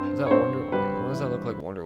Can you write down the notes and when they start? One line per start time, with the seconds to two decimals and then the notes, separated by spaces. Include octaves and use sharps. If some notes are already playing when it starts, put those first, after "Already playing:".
Already playing: G2 C4 C5
0.26 C#5
0.31 G2 C4 C5
0.72 G3 B4
1.13 E3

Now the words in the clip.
Is that Wonder? What does that look like? Wonder